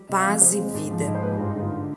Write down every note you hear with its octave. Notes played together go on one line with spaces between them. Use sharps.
C3 D#5
F5
F3
G#4
C3 C5
G#3
G#2
F3
G#2 D#5
C5
G#3 B4
G4
G2 F4
D#4
D3
F4